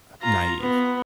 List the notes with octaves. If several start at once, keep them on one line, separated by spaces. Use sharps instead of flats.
F4 A#5
B3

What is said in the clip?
naive.